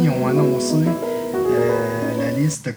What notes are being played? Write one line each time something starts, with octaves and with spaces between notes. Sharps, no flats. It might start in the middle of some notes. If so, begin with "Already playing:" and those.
Already playing: B3
F#3
G#3
F#4
B3 E4
B3 D#4
E4
A#4
F#4
G#4
A#4
B4
C#4 D#4
B4
C#5
B4